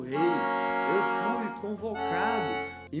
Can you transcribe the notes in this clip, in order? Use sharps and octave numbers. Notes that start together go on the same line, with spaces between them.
F#3 A#3 C#4
C#4 A4 F#5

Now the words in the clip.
rei. Eu fui convocado e